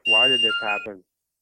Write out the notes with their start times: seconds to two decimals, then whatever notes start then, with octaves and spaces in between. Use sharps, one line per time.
0.06 F7
0.49 F6
0.68 D#7